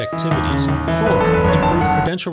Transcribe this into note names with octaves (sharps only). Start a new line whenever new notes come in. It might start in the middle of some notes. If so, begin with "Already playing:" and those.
Already playing: D#5
E3
D#2
C#3
D#2
E3
F#1 B4
E2 A4
B4
F#1 C#5
D#3 A5
F#1 F#5